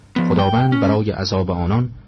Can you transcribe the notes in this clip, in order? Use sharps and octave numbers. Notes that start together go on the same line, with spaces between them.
F3 B3
G5
C#4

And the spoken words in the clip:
خداوند برای عذاب آنان